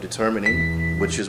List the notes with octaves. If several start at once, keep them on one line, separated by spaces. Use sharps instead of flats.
E2 B6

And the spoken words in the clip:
determining which is